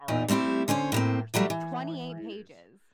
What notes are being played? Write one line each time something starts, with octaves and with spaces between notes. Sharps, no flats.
E2 A#2 D#4
G3 A3 C4 E4 G4
D3 C#4 C5 C#5
A2 A#3 C4
E3 F#3 G3 A3
E3